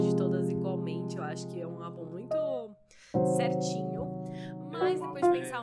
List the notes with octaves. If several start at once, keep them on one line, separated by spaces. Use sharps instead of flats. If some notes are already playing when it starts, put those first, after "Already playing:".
Already playing: C3 F3 G#3
D#5
C3 D#3 F#3 C5
F#4
F4